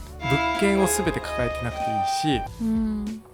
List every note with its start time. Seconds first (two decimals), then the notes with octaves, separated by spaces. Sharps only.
0.22 E4 F5
0.74 G#4 C5
1.24 D#5
1.74 G5